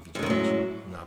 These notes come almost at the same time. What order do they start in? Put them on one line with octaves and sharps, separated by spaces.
F#2 G#3 D#3 A2 F#3